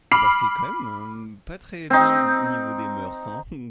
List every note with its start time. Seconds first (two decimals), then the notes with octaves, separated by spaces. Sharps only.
0.11 B5 D6 F6 C7
1.90 C4 D#4